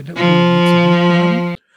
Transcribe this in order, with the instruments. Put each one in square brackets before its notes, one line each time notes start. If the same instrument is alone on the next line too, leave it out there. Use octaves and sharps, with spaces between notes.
[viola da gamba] F3